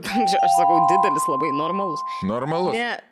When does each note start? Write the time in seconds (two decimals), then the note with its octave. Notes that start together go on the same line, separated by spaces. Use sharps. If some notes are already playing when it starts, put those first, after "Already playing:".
0.10 G5
0.34 G5
0.39 F5
0.54 B5
0.69 C6
0.84 B5
0.98 C6
2.33 A5
2.43 G5